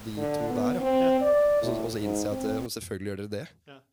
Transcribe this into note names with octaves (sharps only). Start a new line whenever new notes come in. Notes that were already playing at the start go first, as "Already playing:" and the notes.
D3
B3
C4
D5
A2
G#2
C4